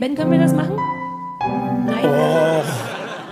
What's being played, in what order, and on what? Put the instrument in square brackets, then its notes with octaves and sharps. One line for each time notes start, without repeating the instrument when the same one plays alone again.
[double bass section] D3 F3 C4
[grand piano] B5
[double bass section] C3 G3 B3 [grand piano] G#5
[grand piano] D5
B4
C5
B4